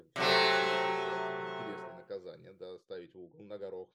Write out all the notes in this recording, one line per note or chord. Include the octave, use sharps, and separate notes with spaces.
C3 F#3 A3